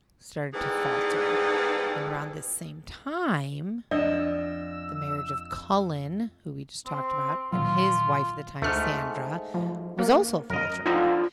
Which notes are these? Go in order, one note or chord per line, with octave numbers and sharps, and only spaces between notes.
G#2 E3 G3 B3 G#4 A4
F2 D4 D5 D#5 E6
C4
A#2 D#3 F#3 F4
D2 G#2 A3 F6
F3
A#3
F#2 A#4 D#5
F2 D3 F3 D#4 F4 D#5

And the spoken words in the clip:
started to falter. And around this same time, the marriage of Cullen, who we just talked about, and his wife at the time, Sandra, was also faltering.